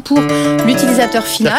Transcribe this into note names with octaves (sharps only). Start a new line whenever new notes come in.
D3
D3
D3
E4
F#3
E4
A4
A4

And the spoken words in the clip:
pour l'utilisateur final.